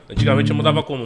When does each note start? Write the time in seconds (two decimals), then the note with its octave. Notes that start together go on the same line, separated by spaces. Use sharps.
0.17 A2 D3